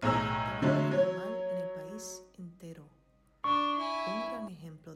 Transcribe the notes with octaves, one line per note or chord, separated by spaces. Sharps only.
B1 A2 G#4 A#5 E6
D3 F#3 G#3 A3
F#3 C#5
D4 C#6
E4 G#5